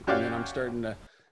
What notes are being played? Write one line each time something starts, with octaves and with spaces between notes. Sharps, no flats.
F#2 F#4 G4 C#5 D5 F5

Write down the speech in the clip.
And then I'm starting to